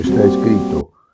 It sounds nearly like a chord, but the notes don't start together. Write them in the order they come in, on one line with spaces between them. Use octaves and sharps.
C4 F#4 G3 G4 A#3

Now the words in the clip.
está escrito,